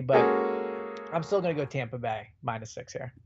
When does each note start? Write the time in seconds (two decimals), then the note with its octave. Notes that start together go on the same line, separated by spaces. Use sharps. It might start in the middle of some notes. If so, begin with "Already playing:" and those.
0.13 G#3 A#3 C#4 F#4 G#4 A4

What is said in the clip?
But I'm still going to go Tampa Bay minus six here.